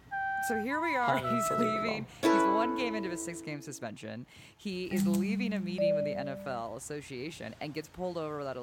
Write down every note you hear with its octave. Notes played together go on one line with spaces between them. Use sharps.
G5
B5
E5
C#4 E4 A4 B4
G3
D5